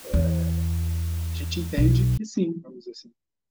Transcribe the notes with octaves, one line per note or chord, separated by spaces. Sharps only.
E2
B1